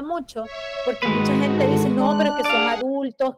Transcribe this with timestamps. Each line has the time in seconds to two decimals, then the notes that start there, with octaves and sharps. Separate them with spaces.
0.43 C#5 E5
1.03 G#2 D#3 G#3 F#4 B4
1.57 D3
2.00 D4 F#6
2.45 G#4 D5 F5 F#5